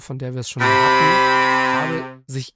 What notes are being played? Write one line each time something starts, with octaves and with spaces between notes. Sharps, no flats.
C3 B5